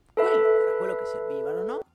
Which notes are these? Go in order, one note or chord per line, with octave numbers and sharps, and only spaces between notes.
A4 B4 E5